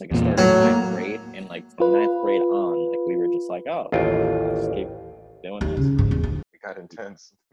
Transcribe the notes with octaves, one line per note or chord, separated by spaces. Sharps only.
E2 A#2
A2 F#3
A#3
F4 B4
A1 D#2 F4 G5
D#2
C#3
G#2
E2
D2